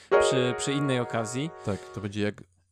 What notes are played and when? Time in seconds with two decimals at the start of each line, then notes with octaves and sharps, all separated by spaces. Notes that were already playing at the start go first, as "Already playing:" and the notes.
0.11 F#4 G#4 A#4 C#5 D#5